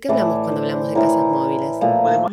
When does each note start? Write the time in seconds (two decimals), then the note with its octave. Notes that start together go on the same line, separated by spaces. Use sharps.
0.08 A2 E3 A3 D5
0.52 C5
0.95 A2 E3 A3 A#4
1.81 A#2 F3 A3